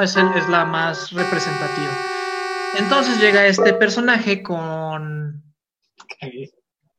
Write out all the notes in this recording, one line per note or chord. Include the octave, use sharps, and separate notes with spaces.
F#3 G4
F#4 G4
G#4 A#4 E5